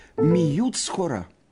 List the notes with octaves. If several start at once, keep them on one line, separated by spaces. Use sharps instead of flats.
A2 A4
B4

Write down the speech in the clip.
миют схора,